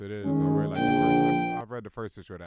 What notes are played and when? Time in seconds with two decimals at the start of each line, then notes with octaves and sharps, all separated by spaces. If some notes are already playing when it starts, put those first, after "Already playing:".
0.23 D#3 G#3 C#4
0.76 A#1 D3 G5